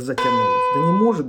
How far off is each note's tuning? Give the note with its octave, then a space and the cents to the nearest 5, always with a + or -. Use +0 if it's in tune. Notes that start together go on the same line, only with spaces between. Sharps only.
B4 +30